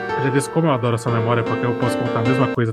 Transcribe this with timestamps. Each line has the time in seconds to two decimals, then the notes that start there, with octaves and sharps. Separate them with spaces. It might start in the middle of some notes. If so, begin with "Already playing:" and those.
Already playing: A#2 G3 A#3 F#4 G4
0.09 A4
1.08 C3 F#3 A3 A#3
1.46 C4
1.82 C4
1.86 D4
2.06 A#3
2.25 C4